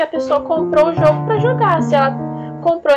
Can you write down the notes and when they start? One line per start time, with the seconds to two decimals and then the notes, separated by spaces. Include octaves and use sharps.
0.15 C4
0.56 F3
0.97 D3
1.37 D3
1.78 A#3
2.19 D#4